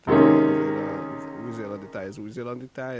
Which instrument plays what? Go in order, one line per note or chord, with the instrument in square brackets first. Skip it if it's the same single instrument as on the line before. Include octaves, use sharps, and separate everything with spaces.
[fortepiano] C3 D#3 G#3 A#3 C#4